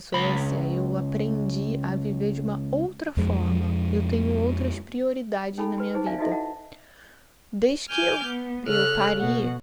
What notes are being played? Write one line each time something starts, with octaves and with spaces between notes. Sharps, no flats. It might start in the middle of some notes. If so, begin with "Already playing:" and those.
C#2 B5
F2 F3 G#3
C#4 D#4 A4 G#5 B5
B4 C6
D#4 G#4 C5
D5 E5 F5 G#5
D#4 E4 F#4 A4 D#5 E5
F#5 A5
G#5 D6 F6 G6
B3
C#3 A4 F6 F#6
B2 F#5